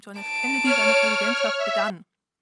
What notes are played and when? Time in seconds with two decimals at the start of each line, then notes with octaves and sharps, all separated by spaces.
0.20 A5 D7
0.62 C#5 F6
1.57 E5